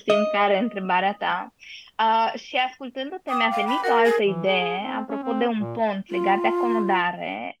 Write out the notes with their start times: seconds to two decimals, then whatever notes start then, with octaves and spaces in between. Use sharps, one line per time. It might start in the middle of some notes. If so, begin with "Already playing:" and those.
0.10 D#5
3.29 G5 D6 D#6
3.50 F5
3.67 B5
3.84 F#4 A#4
4.04 G#4
4.26 E3
4.47 G#4
4.61 G#4
4.82 C4
5.10 C#4
5.23 C4
5.59 A#2
6.10 F4